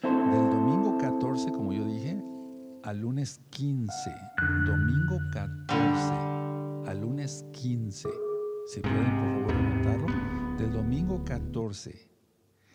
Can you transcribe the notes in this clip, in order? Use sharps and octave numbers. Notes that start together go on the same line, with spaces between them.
C4 E4 A4 C5
F5 F#5
F2 D3 F#6
D3 G3
G#4
G#2 C3
D#2 G#2 C3 B3
D1 C#2 B3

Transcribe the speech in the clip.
Del domingo 14, como yo dije, al lunes 15. Domingo 14 al lunes 15. Si pueden, por favor, anotarlo. Del domingo 14